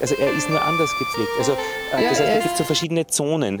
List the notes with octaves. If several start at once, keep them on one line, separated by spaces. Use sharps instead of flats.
C5
D4
D6
A#4
C4
A4
E4
F5
F4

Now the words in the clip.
Also er ist nur anders gepflegt. Also äh, Ja, das heißt, es gibt so verschiedene Zonen.